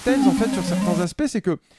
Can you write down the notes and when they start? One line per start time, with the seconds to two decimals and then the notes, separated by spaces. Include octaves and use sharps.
0.08 C#4
0.22 C4
0.37 G#3
0.53 F#3
0.67 F3
0.74 F#3
0.82 G#3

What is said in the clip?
Tales, en fait, sur certains aspects, c'est que